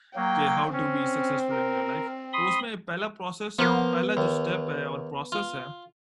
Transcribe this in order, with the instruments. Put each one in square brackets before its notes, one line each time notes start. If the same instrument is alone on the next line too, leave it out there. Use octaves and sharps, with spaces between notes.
[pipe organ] F#3 A#3 [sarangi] G5
[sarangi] C4 [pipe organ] C#4
[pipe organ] A#4
B5 C6 D#6
[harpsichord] F3 A#3 F4 [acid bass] B3
[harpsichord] D#2
F4